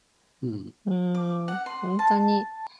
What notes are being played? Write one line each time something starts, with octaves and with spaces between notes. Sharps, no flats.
D6
F#5
C6
A5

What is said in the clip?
うん。うん。本当に。